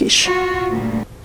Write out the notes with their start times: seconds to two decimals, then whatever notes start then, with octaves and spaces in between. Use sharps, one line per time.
0.25 F4 F#4
0.69 D2 A#2 G3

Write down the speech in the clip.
is.